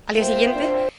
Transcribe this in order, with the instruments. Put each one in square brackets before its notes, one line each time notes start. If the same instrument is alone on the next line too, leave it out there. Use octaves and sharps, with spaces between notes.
[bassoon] A#3 [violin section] F4 C5 E5 G5
[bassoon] A#3
D4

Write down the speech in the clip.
Al día siguiente,